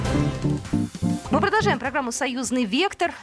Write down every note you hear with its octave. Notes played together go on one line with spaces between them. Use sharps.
D2 D3 F#3 D4
D2 D3 F#3 D4
G#2 F3 A#3 D4
G#2 F3 A#3 D4
F#2 D3 G#3
F#2 D3 G#3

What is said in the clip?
Мы продолжаем программу «Союзный вектор».